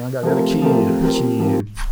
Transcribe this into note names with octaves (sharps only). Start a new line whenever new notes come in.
F3 A3 C4 G4 A#4
F3 A3 C4 G4 A#4
F3 C4 G4 A#4
F3 C4 G4 A#4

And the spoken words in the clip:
uma galera que. que